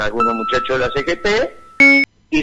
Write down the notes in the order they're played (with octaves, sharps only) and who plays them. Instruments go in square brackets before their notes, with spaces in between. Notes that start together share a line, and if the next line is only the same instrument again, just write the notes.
[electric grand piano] E6
[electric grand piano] C#4 [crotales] C#7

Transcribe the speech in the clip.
algunos muchachos de la CGT y